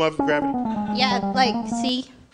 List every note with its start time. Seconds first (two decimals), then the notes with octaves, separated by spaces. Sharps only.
0.19 C#4
0.31 D4
0.42 C#4
0.54 B3
0.65 A3
0.76 G#3
0.88 G#3
1.00 G#3
1.11 G3
1.22 G3
1.34 G3
1.45 G#3
1.54 A#3
1.63 A3
1.71 A#3